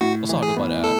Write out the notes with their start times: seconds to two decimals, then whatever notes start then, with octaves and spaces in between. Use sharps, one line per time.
0.01 A2 F#4
0.29 E3
0.43 G#4
0.57 B3
0.84 A4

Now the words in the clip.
Og så har det jo bare